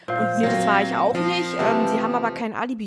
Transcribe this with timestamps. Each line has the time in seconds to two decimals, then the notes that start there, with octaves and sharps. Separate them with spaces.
0.08 A#2 C5 F5
0.43 F#3 A#3 C4 F5
1.15 F3 D#5 C7
1.59 C3 E3 A3 C4 B4 A5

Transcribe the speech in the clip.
Und also. nee, das war ich auch nicht. Ähm, sie haben aber kein Alibi.